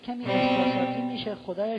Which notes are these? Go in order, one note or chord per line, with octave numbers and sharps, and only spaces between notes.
B2 G3 C4